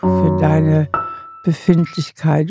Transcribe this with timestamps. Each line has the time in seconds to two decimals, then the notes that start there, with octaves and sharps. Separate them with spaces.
0.03 F#2
0.94 E6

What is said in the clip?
für deine Befindlichkeit